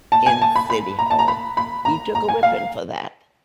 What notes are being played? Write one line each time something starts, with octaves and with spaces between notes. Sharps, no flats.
A5
G#5
A5
B5
B5
A#5
A5
A#5
B5
B5
A#5
A#5
G#5
F5